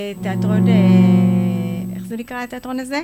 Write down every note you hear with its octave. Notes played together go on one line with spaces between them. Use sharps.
A#2 F#3